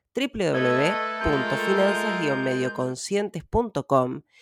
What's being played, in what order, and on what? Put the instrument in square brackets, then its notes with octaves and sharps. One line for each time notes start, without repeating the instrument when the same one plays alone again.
[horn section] A3 A4 [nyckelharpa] B4 [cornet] D#5 [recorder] G#6
[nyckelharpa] G#3 F4 [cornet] A#4 [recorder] G6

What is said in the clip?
www www.finanzas-medioconscientes.com